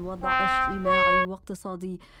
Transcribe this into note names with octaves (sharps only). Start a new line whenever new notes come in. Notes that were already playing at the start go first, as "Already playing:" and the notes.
C4
C#5